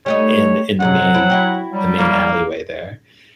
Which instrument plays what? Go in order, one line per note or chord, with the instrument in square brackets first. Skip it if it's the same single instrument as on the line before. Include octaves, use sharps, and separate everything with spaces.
[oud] G3 A3 D#4 [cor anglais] C#5
[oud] F2 G#2 C3 [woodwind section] F#3 [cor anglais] F#5
[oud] C4 E4 A4
E4 F#4 G4
[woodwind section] F#3 G3
[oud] E2 C#5 [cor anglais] A#3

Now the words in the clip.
in in the main the main alleyway there.